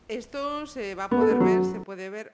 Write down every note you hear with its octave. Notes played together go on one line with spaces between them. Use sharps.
B3
A4
B3
F#3